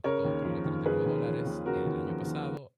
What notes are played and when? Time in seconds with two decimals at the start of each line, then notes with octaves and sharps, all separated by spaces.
0.04 C#3 A#4 C#5
0.24 D#2
0.44 F3
0.65 D#2
0.85 C#3 G#4 B4
1.05 D#2
1.25 F3
1.46 D#2
1.66 C#3 F#4 A#4
1.86 D#2
2.07 F3
2.26 D#2